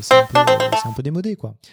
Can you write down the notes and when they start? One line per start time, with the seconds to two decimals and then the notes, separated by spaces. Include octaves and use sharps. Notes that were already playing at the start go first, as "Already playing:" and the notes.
0.11 C4
0.35 D4
0.47 C4
0.60 C4
0.72 A3